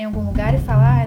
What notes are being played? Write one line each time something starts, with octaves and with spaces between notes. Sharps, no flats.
F#2
G#1 C4
C#3 E4
D3
C3
E1 F#2